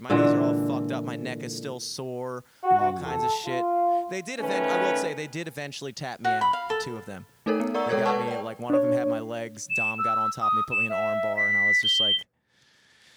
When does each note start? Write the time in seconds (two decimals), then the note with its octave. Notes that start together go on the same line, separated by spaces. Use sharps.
0.10 A#2 D3 E3 G#3
2.63 F#4
3.06 A4
3.46 F4
4.40 D2 D#3 A3 C#4 B4
6.24 F#4
6.41 B5
6.53 F5
6.70 A4
7.46 A3 D#4 A4 A#4 C#5
7.60 B3
7.74 A#4 D5 F#5 A#5 C#6 E6
7.89 G#3 A4 A#4 C#5 G#6
8.06 B4 F#5 A5 C#6
8.28 D5 G5
8.70 D4 C#5
9.70 E7
9.99 E6
10.41 D#6
10.71 E7
10.90 E5
11.37 B6
11.84 G7